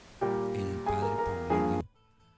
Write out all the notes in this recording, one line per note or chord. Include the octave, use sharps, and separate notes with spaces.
A#2 G3 A#3 G4 G5
G#4 G#5
A#4 A#5
A#4 A#5
G2 F3 A#3 G#4 G#5